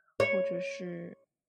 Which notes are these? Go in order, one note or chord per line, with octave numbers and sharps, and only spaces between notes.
C#5